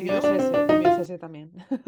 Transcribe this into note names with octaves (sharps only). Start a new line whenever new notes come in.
D4
D4
C4
D4
D#4
F4